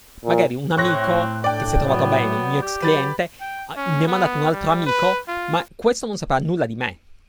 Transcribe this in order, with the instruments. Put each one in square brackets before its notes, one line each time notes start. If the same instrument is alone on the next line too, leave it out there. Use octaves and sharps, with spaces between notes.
[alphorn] A#2
[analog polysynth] A2 [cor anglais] C4 [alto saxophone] C#5 [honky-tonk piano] C#6 F#6 A#6
[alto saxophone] D4 [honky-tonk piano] D5 G5
[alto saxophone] F#3 [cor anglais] B3
[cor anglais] G4
[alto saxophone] F#3 [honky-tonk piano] B4 A6
[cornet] G5
C#4
B3
G3
B4
F4